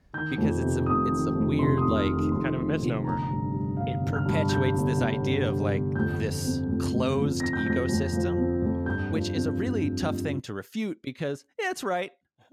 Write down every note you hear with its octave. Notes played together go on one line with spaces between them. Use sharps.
D#3 G6
F2
C3
F1 D#6
D#3
F2
C3 C6
D#6
F1
F6
D#3
D#6
F2 C6
C3
F1
G1 A#5
G2
G3
G1 F5
G1
F6
G2
G3 G6
G1
G1
G2
G3
G1
F2 G6
F3
C4
F2
F2
F3
C4 A#6
G6
F2 A#6
F2
F3
C4
F2
G2 G6
F3
C4
G2
G2
F3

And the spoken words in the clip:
because it's a it's a hmm. weird like Kind of a misnomer. It perpetuates this idea of like this closed ecosystem, which is a really tough thing to refute because yeah, it's right.